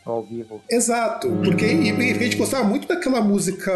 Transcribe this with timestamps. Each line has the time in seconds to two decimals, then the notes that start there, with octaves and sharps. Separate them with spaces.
1.26 G#2 D#3 F3 F#3